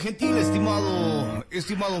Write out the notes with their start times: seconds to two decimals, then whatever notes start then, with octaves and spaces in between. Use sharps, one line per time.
0.22 G2 D#4
0.92 A2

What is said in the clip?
gentil, estimado, estimado